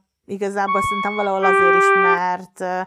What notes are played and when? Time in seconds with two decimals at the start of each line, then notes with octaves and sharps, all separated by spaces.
0.67 C#6
1.42 G4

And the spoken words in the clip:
igazából szerintem valahol azért is, mert,